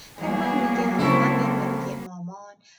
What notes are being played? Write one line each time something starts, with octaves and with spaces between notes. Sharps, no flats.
E2 F#3 G3 A#3 B3 G#4
C#3 C4 E4 A4 C5 C#6